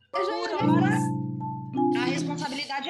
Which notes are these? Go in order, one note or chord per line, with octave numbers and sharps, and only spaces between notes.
C#5 A#5 D6 D#6
A2 C3 F#3 G#3 D4 E4
A5
A5
C4 D4 F4 G#5
E3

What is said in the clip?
eu já ia hora, a responsabilidade